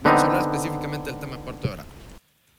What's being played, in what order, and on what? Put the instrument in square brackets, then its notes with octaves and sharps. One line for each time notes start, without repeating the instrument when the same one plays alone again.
[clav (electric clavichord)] D3 B3 C4 D#4